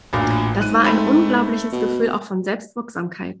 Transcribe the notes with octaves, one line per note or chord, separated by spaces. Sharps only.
A1 D2 A#2 F5
G#2 F#6 D#7
A3 C4 B5
B2